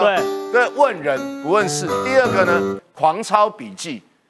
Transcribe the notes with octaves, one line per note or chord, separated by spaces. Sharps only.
D4 G4 A5 D6
C#4
D3
G2 B4 D5 D#5
A1 G2 A#2 D#4 D#6
G2 G3 D4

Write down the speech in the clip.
对对，问人不问事。第二个呢，狂抄笔记，